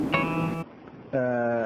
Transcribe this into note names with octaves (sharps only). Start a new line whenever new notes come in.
E3 C#5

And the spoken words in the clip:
آه